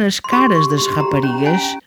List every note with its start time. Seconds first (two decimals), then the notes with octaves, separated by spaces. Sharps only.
0.24 C6
0.32 G4 C#6
0.54 G4 C#6
0.77 G4 C6
1.00 G4 A#5
1.23 C#4 A#5
1.38 A#5
1.46 C#4 G#5